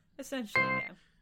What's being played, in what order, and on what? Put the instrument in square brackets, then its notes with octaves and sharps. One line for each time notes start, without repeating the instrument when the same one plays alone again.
[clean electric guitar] C2 C3 C5 [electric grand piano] C7